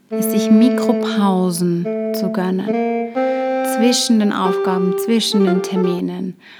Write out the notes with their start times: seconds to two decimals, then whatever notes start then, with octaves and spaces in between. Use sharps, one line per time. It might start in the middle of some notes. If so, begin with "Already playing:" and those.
0.12 A3
1.85 A3
2.68 A3
2.73 A#3
3.16 C4
4.45 G4
5.33 A4
5.40 G4
5.47 F4
5.55 G4
5.75 A4
5.84 G4